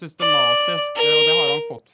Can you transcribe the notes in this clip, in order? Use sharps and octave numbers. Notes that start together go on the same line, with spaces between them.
D5
A#4